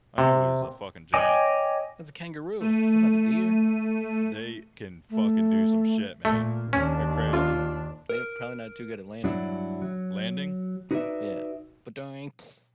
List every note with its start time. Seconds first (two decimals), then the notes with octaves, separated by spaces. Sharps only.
0.18 C3
1.14 C#5 D#5 G5 G#5 D6
2.60 A3 D#7
5.10 A3
6.25 A#2 A3
6.73 D#2 C#4 D4
7.33 F4
8.09 A#4
9.24 G2 F#3 D4 E4 F#4
9.82 F#3
10.91 D#4 F#4 B4 C5 D5 E5